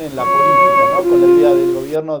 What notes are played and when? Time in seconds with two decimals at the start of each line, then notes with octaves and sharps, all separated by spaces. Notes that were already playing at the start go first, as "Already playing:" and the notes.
0.22 C#5
1.03 F4